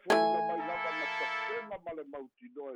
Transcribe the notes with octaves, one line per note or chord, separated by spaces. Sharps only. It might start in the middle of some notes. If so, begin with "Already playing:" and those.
E3 A3 G#5
A#3 E4 A4